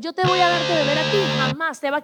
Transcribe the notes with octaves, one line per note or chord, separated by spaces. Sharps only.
D2 C5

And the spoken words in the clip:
yo te voy a dar de beber a ti, jamás te va a